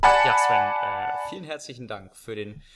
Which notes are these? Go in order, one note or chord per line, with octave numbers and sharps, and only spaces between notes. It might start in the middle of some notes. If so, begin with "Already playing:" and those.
D5 F#5 G#5 A5 B5